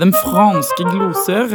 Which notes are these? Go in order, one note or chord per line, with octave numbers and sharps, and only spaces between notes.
D#5
D#5
C#5
C5
A#4
A4
G4